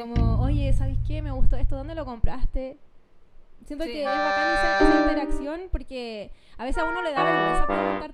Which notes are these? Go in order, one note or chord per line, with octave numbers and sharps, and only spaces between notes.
D#1 A1
D5 G5
D4 D#4 G4
A#4
E3 F#4 D5
G2 A#2 B3 F4